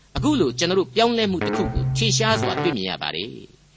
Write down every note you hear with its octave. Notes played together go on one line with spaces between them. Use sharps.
B2
F2
G#2
A2
B2
C3
G#2
A2
B2
C3
D3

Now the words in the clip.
အခုလိုကျွန်တော်တို့ပြောင်းလဲမှုတစ်ခုကိုထင်ရှားစွာတွေ့မြင်ရပါတယ်